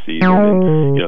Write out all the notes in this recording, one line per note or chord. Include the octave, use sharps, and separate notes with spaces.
F#3
G#3
F#3
D#3
C#3